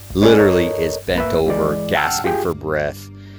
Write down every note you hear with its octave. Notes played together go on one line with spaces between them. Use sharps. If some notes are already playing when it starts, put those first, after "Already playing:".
G#3 A3 C#4 B4 D5 G#5
A4 A#4 C#5 D#5
A#3 B4 E5
E3 G#3 D5
F#5 G5 A5 E6 F6
F4 G4 G#4 G5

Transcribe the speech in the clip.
literally is bent over, gasping for breath,